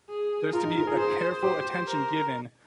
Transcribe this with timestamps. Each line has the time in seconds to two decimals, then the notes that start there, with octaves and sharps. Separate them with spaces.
0.09 G#4
0.53 F4 A#4
0.64 D#4
0.75 F4
0.87 G#4
0.98 G#4 C5
1.42 G4 C5
1.87 A#4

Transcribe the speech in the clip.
There's to be a careful attention given